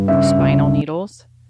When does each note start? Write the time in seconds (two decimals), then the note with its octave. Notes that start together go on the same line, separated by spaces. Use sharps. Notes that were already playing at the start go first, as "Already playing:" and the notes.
Already playing: G2
0.08 C#3 E5
0.38 C#2